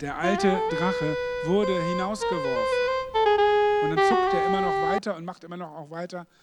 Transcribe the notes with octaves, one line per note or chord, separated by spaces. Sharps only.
F4
G4
A4
B4
C5
A#4
C5
B4
C5
B4
C5
A4
G#4
G#4
G4
F#4
G4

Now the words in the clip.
Der alte Drache wurde hinausgeworfen. Und dann zuckt er immer noch weiter und macht immer noch auch weiter,